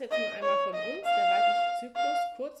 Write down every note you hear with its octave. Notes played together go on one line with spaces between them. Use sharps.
D#5
C#5
D#5
F5
F5